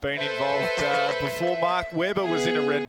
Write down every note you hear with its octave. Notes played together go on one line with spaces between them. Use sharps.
A4 B4 C5 E5
B3 G#4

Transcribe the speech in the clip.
been involved uh, before Mark Webber was in a Red